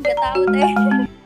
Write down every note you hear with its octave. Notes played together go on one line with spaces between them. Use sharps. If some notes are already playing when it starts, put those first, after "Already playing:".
D5
A#5
F#4
G#3
G#5
G#3
C4